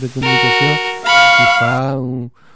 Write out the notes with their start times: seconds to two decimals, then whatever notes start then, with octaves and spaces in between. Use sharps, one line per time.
0.22 F#4 A#4
1.06 F5 B5 C#6